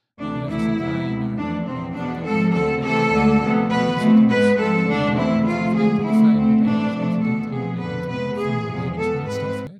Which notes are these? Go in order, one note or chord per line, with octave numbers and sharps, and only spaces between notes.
D2 C3 E3 D4
D2 C3 E3 A3 E4
F2 C3 G#3 B3
D2 C3 G#3
F2 E3 A3 D4
E2 C3 F3 C4
E2 B2 B3 D4
G#2 F3 G#3 C4 A4
D2 D3 A3 C4 A4
C3 E3 A3 C4 A4
D2 D3 G#3
D2 C3 F3 B3
B2 B3 B4
B2 A3 C4
G#2 G#3 B3 B4
G#2 F3 G#3 C4 A4
E2 D3 G#3 D4
E2 C3 E3 A3 C4 E4
C3 F3 A3 C4 F4
D2 D3 G#3 G#4
D2 D3 A3 C4 E4
D2 D3 A3 C4
G#2 E3 A3 C4 D4
C3 F3 A3 C4
E2 B2 B3 A4
C3 F3 B3 G#4
F2 D3 F3 B4
C3 G#3 B3 B4
C3 E3 A3 G#4
E2 C3 F3 G#3
B2 B3 A4
G#2 G#3 C4 B4